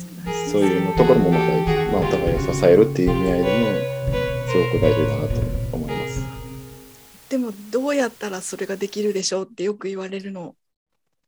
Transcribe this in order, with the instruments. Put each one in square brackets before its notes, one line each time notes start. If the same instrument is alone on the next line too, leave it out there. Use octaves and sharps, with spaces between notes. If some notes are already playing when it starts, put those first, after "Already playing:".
Already playing: [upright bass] F3
[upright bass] E3 [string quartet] G#4 A#4
[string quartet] G4 A4
[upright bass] E3 [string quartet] F#4 G#4
[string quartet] G4 A4
[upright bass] D#3 [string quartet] F#4 G#4
[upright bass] C#3
[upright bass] D3 [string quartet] F4 G4
[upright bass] C3
[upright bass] C#3 [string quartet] F#4
[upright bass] C3 [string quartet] F4 G4
[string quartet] B4 C#5
[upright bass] C3
[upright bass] B2 [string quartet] B4 C#5
[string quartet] A#4 C5
[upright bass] G#2
[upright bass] A2 [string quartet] B4 C#5
[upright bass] A2
A#2
B2
C3
[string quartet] G#4 A#4
[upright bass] C3